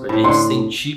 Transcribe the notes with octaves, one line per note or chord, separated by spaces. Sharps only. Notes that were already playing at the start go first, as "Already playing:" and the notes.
Already playing: C3
A2
D3 C6